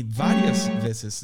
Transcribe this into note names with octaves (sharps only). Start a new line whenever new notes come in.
F#3 G3 A3 G4 C#5